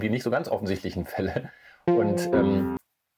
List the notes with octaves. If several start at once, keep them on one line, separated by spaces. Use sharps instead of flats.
F3
F2 G3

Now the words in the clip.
die nicht so ganz offensichtlichen Fälle. Und ähm,